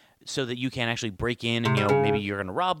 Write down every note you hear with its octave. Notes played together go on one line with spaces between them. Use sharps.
C3
G3
C#3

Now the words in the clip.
so that you can actually break in and you know maybe you're going to rob